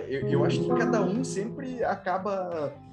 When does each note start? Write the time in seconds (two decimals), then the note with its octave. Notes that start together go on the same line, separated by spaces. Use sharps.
0.21 C3 G#3
0.32 F3
0.42 E3
0.52 F3
0.69 E3 B3 F4 G#4